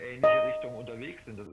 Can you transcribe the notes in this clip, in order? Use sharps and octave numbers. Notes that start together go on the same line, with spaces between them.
D#5